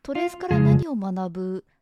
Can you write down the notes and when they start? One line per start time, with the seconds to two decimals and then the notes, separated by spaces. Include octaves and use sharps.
0.15 F4
0.51 F2 C#3 G#3 G#4